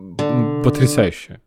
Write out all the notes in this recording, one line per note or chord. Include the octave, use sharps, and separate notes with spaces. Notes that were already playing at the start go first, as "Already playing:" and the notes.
D3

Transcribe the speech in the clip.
потрясающе.